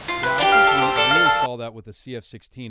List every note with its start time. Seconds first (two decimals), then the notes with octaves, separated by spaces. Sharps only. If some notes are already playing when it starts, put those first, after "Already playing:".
0.08 F4
0.23 B4
0.38 D4 G4
0.52 F5
0.67 A4
0.82 C5
0.96 D4 A4
1.11 F5
1.25 A4